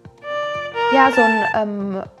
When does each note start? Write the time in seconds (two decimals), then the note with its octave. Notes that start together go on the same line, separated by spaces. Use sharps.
0.25 D5
0.74 A#4
1.15 A5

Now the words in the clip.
ja, so ein ähm,